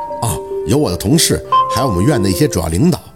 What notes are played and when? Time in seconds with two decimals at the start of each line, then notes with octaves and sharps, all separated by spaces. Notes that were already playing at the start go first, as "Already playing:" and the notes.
Already playing: D5 A#5
0.10 D5
0.30 G4
0.51 G4
0.71 D5
0.90 D5
1.11 G4
1.32 D5
1.52 C5 C6
1.71 C5
1.92 F4
2.12 F4
2.33 C5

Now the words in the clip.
？”“哦，有我的同事，还有我们院的一些主要领导。